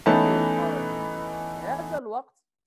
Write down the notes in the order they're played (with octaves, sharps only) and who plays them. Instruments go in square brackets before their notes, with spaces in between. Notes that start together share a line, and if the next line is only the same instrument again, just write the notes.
[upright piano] E3 A3 B3 C#4 D#4 A5